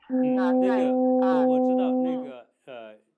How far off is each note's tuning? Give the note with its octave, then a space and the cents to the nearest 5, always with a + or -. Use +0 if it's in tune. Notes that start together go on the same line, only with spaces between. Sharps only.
C4 -45